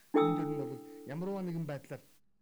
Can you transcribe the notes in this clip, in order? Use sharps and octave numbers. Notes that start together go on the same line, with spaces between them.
D4 E4 A4 G5 D#6 E6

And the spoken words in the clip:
түүн дээр нь бол ямарваа нэгэн байдлаар